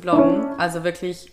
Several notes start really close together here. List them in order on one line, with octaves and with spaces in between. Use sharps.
D4 E4 C#4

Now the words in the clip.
bloggen. Also wirklich,